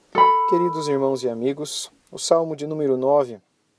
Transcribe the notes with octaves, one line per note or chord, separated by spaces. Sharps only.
A4 B5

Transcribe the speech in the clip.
Queridos irmãos e amigos, o Salmo de número 9